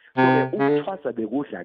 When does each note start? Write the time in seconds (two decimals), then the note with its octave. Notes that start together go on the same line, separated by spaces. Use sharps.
0.17 C3
0.60 C#3
0.69 D3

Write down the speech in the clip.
So ke ukuthwasa bekudla